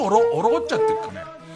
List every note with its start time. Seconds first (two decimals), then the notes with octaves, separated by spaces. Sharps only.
0.14 A#4
0.44 A#4
0.74 A4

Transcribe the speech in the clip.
おろ、おろごっちゃってるかね。